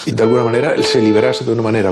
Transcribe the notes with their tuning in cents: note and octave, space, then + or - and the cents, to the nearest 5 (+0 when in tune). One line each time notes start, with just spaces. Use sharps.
A4 +35
A4 -15